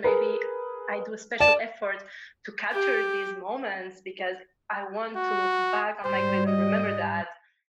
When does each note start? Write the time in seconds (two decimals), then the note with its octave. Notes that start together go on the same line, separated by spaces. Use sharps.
0.04 G#4 A#4 B4
1.40 D5 A5
2.72 G4
5.16 F#4
6.04 G#2 G3 C5
6.47 D#5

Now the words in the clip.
maybe i do a special effort to capture these moments because i want to look back on my grid and remember that